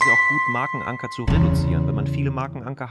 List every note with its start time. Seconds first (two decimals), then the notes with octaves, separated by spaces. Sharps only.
0.01 C6 B6
1.27 E2 C#3